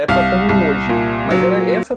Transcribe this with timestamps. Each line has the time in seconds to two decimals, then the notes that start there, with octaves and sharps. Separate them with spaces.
0.08 C2 F5
0.49 C2
0.89 A#2
1.30 F#3